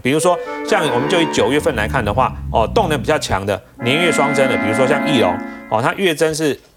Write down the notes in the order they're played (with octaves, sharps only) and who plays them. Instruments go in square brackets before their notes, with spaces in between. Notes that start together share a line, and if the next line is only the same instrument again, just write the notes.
[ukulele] B4 D5
[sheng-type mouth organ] D4 A4
[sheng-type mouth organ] A#3 D#4 [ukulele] A#4
[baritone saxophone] D2 [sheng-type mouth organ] B4
[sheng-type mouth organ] A#5
[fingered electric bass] G2
E2
D2
F#1
C#2
D#2
B1
[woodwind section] F#3 A3 B3 C#4 E4 F4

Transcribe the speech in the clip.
比如说，像我们就以九月份来看的话，哦，动能比较强的年月双增的，比如说像翼龙，哦，它月增是